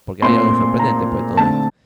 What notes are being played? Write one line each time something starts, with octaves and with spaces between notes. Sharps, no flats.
A#2 A3 C4 C6
A#5
D3 A3 C4 A5